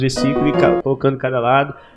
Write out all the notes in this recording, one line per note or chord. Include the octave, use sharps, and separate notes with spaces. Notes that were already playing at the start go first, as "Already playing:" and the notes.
B3 B4 D#5
F#4
F3 C#5 F5